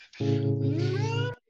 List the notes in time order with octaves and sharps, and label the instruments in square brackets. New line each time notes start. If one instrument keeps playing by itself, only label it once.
[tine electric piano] A2 C#3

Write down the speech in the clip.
¡No!